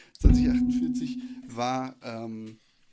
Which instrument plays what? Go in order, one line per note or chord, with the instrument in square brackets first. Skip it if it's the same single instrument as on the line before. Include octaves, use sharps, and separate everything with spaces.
[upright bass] B3 C4